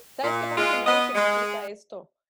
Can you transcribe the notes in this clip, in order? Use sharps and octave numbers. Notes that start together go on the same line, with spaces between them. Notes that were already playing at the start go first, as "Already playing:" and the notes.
A#2
G#3 F4
B3 D#5
G#3